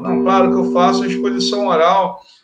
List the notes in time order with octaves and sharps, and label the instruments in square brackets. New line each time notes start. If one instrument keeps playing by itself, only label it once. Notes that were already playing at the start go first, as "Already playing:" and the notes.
[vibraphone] B3 G4 A#4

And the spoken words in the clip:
Não, claro que eu faço a exposição oral